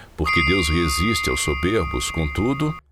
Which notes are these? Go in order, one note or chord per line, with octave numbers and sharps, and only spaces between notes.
C#6 D#6 C7 D7